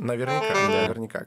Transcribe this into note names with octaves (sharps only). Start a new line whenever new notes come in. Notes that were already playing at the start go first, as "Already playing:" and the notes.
C4
A3
G3
A3